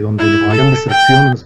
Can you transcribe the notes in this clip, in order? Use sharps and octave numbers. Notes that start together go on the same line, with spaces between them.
E4
A4
G5